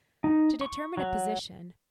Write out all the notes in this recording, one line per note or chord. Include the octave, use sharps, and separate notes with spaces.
D#4
C#6
F#3